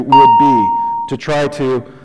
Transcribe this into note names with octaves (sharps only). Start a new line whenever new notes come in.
A#5